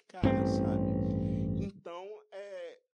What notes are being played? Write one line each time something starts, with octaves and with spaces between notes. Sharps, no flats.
A1 G2 C4